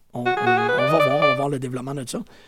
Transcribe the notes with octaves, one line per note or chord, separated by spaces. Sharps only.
F#4
G#4
F#4
G#4
B4
D5
D#5
D5
D5
D5